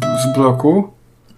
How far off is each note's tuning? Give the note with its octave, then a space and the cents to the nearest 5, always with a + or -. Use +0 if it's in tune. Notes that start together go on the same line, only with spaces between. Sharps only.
E5 -10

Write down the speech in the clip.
z bloku,